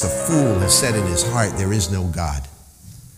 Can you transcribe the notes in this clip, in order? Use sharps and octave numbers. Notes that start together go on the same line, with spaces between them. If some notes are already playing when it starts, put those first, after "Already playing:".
C2 C#5
D#5
C3 F3 C#5
C2 C5
C3 F3 C5
C5
A#1 A#4
G3 G#4